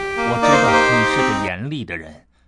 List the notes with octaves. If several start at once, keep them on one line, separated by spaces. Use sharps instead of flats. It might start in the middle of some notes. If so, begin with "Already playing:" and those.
Already playing: G4
A#3
D#4 D5
C5
G4 A#4
C5
D#4
C4